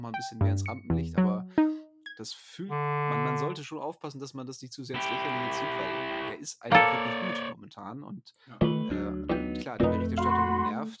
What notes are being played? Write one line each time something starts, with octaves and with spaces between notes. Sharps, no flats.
G5
G2
C#7
E2
F#3
D#4
G#6
D3
E4 G4
A#3 A4 C#5 D5
C#2 D#3 A3 B4
D2 F#3 D4
E2 F#3 B3 D#4 G5
F2 A#2 A3 C4 D#4 B4
F#4 F5 B5 C6